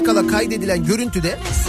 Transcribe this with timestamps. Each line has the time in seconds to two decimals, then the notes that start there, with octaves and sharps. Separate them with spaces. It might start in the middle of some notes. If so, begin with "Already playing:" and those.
Already playing: E4
0.10 A#3 D4 F#4
0.77 A#3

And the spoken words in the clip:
kala kaydedilen görüntüde